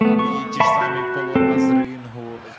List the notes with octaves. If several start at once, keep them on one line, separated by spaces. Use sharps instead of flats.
A3 B3
C#6
E5 A5 B5 C#6
F#4 F#6 G6
C4 A4
C4